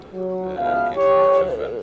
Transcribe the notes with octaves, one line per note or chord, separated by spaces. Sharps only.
F#3
C#2 B2 B3 E5 F5
G4 C#5